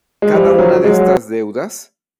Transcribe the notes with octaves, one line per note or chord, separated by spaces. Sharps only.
G#3
F3 G3
F#3
F#3 G#3